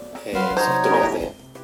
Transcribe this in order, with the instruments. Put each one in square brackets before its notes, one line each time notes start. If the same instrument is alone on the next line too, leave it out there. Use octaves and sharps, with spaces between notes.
[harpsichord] F#3 [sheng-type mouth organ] B4 F5 C6
[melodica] D#4 C#5 [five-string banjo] C5 [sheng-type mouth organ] A#5
[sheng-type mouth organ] G4 A#4 D#5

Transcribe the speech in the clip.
えーソフトウェアで